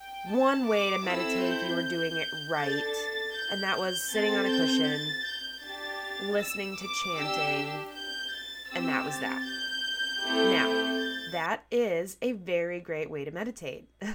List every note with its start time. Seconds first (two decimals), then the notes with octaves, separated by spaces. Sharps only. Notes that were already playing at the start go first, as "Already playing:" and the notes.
Already playing: G5
0.31 A5
0.69 D6
1.06 C4 E4 A4 E6
1.44 G6
2.59 D4 A4 A6
2.97 A6
3.36 G6
4.13 C4 A4 A6
4.50 G6
4.89 A6
5.27 G6
5.64 D4 G4 A6
6.41 E6
6.79 D6
7.18 D4 G4 E6
7.94 G6
8.32 A6
8.70 C4 G4 E6
9.09 A6
9.47 G6
10.23 A3 C4 E4 G4
10.99 A6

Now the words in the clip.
one way to meditate if you were doing it right, and that was sitting on a cushion, listening to chanting, and that was that. Now, that is a very great way to meditate.